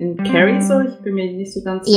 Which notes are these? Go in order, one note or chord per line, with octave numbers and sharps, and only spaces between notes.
G3
C4
G3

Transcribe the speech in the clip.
in Carrie so? Ich bin mir nicht so ganz sicher.